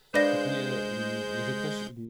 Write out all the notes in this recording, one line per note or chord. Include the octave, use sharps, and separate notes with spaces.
G#3 D4 B4 C5 D5 F5 G6 A#6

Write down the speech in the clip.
kupuje, mm, jeżeli ktoś